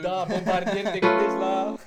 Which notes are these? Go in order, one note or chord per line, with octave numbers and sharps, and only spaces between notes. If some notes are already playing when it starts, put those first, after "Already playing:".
A3 C#4 F4 B4